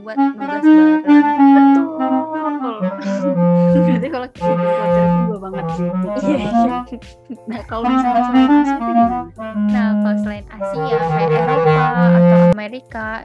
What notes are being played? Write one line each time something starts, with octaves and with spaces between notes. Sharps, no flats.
C#4
C#4
D4
D#4
D4
D4
C#4
C4
C4
D#4
D4
C4
F#3
G3
G3
F#3
F3
F3
F3
F3
E3
F3
F#3
G#3
G3
G#3
A#3
B3
B3
C4
B3
A#3
B3
C4
D4
C#4
A#3
A#3
B3
A3
G#3
G3
D#3
D#3
E3
D#3
E3
D#3
E3
D#3
E3
D#3
F3